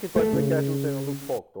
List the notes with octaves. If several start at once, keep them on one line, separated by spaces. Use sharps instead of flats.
A3
C#3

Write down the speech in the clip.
kötü quarterback gerçi bu sene Luke Falk'tu.